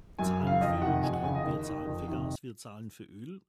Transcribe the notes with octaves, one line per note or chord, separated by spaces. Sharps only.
F#2 G#5
G#5
C#3
F5
F2 D#5
C3 D#3 F#5
F2 G#5
F#5
C#3 G#5
D#5
D#2
D#3
F2
C3 D#3